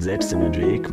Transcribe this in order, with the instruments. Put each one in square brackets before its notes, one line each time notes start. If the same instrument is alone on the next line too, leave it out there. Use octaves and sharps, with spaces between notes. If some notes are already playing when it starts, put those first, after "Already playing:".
[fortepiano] E4
G#3 D#4
E4
G#2 D#4
E3 F#4